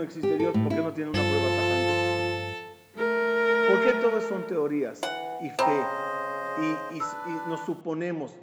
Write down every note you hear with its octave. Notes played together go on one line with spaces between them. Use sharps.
G4
A4
A2
E4
G2 F3 F4 A4
A3 A#4
E3 F#5
C#3 C4 C5 D#5 G5 A#5 B5
D4 B4 E6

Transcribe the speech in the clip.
existe Dios, ¿por qué no tienen una prueba tajante? ¿Por qué todos son teorías y fe? Y, y- y nos suponemos,